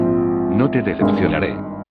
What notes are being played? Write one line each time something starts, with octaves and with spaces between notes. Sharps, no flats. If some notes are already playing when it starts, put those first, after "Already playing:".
Already playing: A#1 G#2 F3 C4
G#1 G2 D#3 G#3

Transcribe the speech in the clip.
No te decepcionaré.